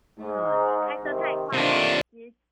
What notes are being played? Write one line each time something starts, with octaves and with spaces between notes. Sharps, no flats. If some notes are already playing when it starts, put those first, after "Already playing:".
G#2
C3 D#3
C3 D#3 F3 A3 D4